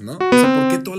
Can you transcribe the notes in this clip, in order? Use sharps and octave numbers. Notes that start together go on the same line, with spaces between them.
F#4
B3
C4